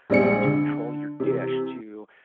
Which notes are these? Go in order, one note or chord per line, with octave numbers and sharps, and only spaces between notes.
A#1 G3 G#3 C4 G#4 C#7
D3
C3 E3